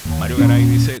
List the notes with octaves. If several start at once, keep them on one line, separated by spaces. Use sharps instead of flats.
D#2
E1 A#2 C#4